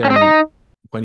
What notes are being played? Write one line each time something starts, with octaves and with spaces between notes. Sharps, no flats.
C#4
C4
D#5
D#4